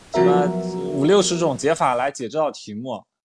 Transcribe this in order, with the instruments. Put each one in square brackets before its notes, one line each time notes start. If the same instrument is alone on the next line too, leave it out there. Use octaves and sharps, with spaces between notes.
[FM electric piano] F3 F#3 B3 F#4 A#4 E5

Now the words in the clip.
什么五六十种解法来解这道题目，